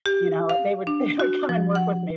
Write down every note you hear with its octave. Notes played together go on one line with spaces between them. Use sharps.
G4
F5
D4
F#4
F3
F#5